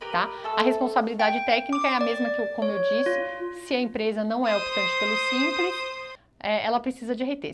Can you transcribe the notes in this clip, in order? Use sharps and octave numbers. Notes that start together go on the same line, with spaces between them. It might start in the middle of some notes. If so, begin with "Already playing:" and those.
G4 A#4 B4 D#5
A3 A4 A5 E6
G5
D6
D5
C#5
F4
C5 D#6